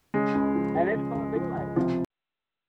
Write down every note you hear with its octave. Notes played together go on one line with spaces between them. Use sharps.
C#3 G#3
C#2
F3
C#2
C#3
C#2
F3
C#2
C3 F3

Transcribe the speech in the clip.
And it's going to be like that.